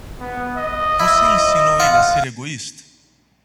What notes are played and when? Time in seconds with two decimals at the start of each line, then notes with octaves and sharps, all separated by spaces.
0.20 B3
0.58 D#5
1.00 E4
1.80 F4 F#5